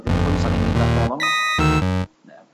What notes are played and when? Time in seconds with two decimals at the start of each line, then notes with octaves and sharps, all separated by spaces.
0.07 G1 F2
0.75 D#2 A#2
1.20 D#6 A#6 B6
1.58 D2 D#3 E6
1.82 F#2